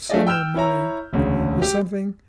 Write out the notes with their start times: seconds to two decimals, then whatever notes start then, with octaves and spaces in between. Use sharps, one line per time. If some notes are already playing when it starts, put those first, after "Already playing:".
0.09 A3 D4 F4 G#4 D5 D#5
0.27 G5 E6 F6 G6 E7
0.55 E4 C#5 A#5
1.13 E1 D2 C#3
1.62 G4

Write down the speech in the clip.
summer money is something